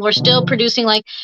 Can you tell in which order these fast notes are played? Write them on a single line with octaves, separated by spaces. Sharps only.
B2 D3 F3